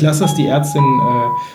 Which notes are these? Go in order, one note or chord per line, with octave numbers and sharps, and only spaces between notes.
G#5
B5